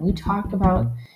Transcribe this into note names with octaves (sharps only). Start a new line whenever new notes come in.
D#3
F3
F#3
F3
A#2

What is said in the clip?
We talk about,